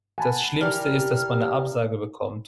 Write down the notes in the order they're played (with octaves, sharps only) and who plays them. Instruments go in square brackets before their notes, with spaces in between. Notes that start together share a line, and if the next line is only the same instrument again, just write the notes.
[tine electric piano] F#5 [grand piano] G#5 A5 B5
[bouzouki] G3 A#4 [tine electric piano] E4 G4 G5 [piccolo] F6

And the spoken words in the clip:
Das Schlimmste ist, dass man eine Absage bekommt.